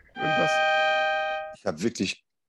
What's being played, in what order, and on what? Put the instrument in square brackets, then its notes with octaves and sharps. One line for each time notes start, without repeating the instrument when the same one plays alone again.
[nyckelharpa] D#5 G5